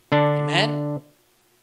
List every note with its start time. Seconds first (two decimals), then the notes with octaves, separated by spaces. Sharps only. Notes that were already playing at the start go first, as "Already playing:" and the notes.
0.12 D3 D4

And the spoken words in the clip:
Amen?